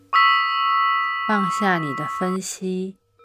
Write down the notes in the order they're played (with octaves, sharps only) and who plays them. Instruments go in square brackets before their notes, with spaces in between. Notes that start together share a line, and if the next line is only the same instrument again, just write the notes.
[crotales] C#6 D#6 E6 B6